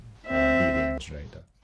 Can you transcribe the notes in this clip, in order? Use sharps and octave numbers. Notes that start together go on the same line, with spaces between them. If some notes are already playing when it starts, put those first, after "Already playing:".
C4 E5